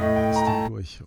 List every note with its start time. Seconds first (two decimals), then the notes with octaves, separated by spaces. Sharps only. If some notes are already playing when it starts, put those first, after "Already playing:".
Already playing: A2 A3 D#5
0.16 G5
0.36 A#5
0.47 A5